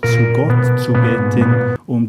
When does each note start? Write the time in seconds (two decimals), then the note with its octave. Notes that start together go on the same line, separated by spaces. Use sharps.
0.03 A#2 A#4
0.50 B2 B3
0.95 A#2 B3
1.18 G#2
1.41 A#2 B3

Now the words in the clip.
zu Gott zu beten, um